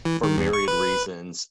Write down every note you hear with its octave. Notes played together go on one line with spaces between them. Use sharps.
E3
D#3
E2
C#6
B4